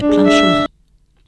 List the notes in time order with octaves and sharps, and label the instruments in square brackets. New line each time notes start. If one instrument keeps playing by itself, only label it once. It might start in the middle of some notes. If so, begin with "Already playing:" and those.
Already playing: [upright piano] D4
G#3
[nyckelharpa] E5